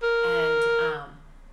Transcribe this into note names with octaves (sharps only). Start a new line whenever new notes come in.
A#4